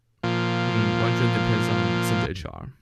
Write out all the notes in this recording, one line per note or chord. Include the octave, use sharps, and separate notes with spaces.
A#2 F3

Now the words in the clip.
嗯，完全 depends on 甚至 HR。